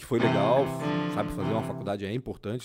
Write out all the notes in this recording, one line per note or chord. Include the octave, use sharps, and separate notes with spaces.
C3 E3
D3 F3
C3 E3